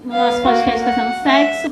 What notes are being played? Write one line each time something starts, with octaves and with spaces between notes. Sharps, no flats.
B3 F5
A#3 F#4
F#5
E5